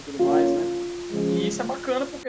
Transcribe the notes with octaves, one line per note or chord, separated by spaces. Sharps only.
C#3 A#3 C#4 F4
C#3 F3 G#3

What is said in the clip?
e tudo mais, né? E isso é bacana porque